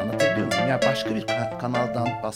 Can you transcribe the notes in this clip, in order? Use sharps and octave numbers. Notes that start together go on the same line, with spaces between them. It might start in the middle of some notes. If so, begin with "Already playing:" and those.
Already playing: A3 D5
A2
C#5 E5
A2
D5 F5
F3
A3 C#5 E5
A2
A2 E5 G5
F3
A3 D5 F5
A2
F5 A5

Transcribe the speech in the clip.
Anlatabiliyor muyum? Yani başka bir ka kanaldan,